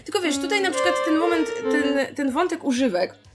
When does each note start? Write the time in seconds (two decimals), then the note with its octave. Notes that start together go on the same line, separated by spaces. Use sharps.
0.24 C#4
0.72 C5 D5
1.17 A4 A#4
1.61 C4 A4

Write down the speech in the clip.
Tylko wiesz, tutaj na przykład ten moment, ten, ten wątek używek,